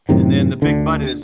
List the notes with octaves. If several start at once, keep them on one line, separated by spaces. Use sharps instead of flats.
F#2 A2 C3 D#3
D2 D3